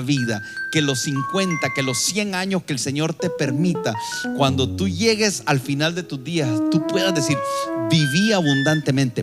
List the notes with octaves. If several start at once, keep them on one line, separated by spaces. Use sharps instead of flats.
G6
G6
C#6
C7
B4
D4
F3
A4
A#5
F#6
B3
F#2
D#4
E4
C#5
E4
G6
A6